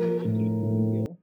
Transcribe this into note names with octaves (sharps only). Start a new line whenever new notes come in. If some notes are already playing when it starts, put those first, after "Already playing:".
Already playing: F3 A#4
A2
A2